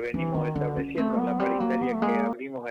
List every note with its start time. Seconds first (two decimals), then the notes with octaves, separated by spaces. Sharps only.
0.14 E3 D4
0.35 D#3 D4
0.55 D3 D4
0.76 C#4
0.98 A3 C4
1.18 F#3 B3
1.39 G3 C4
1.60 F#3 A#3
1.81 F#3 B3
1.93 A3
2.02 G#3 A#3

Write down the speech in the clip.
venimos estableciendo en la paritaria que abrimos